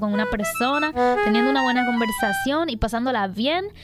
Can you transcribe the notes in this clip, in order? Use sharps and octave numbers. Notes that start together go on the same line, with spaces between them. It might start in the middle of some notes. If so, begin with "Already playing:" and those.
B4
E5
E6
E6
B3
G#4
G#4
A#5
F#5
B5
G5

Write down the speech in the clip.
con una persona, teniendo una buena conversación y pasándola bien,